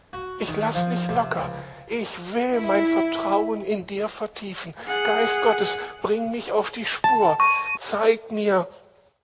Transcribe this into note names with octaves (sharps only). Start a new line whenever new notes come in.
F#4
D#3
F3
C3
C#2
E4
G#4 F#5
A5
C#6